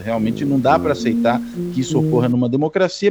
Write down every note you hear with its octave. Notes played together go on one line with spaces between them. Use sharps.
G#1
F2
A#3
F3
D#3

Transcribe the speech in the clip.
Realmente não dá para aceitar que isso ocorra numa democracia.